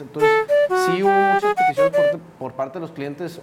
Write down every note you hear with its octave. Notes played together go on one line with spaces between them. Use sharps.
A4
D5
F#4
G4
G#4
F#5
C#5
D5